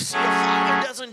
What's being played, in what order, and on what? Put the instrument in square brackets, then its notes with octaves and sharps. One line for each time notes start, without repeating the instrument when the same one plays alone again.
[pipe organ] F#3 A3 C#4 G#4